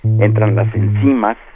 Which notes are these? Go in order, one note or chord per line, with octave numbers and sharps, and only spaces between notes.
A2
G#2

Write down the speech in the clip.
entran las enzimas